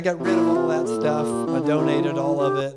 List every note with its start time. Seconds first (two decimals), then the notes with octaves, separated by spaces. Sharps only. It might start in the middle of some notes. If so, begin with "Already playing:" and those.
0.19 C3
0.25 A#2 E4
0.55 C3 F4
0.74 C3
0.85 A#2 A4
0.95 A2
1.01 A#2
1.17 A4
1.31 G4
1.47 E3 C4
1.62 D3 D4
1.77 C3 E4
1.99 F3
2.08 E3
2.38 D3 G4